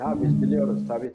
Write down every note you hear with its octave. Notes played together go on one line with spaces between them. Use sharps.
A3
D4
D3
G#3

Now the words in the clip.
ha biz biliyoruz tabii